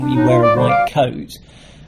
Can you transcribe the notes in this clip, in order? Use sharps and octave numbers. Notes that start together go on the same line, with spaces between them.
D4
A2 D4 D#4
F4
D5
D3 G3 F#4 C5
F5 D6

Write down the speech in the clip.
or you wear a white coat.